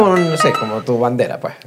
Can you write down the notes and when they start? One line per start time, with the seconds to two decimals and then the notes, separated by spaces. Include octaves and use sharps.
0.16 E5
0.40 D#4
0.54 E6